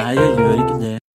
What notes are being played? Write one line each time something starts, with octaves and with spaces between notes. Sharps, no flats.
C#2 A#4 C5
A#4
C3
A4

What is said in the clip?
Nei, jeg gjør ikke det.